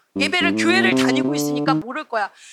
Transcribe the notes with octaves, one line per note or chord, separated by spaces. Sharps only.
G2
G2
A2
A#2
C3
C3
D3
D#3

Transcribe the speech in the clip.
예배를 교회를 다니고 있으니까 모를 거야.